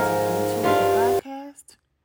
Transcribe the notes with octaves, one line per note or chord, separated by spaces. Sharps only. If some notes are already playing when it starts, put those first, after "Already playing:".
Already playing: G#2 F3 G#3 A#4
G2 G3 F4